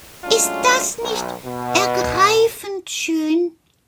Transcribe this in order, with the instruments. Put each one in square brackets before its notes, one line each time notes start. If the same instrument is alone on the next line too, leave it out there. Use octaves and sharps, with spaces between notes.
[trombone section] F#3 G#3 A3 C#4 D4 F4
B1
B2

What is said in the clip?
Ist das nicht ergreifend schön?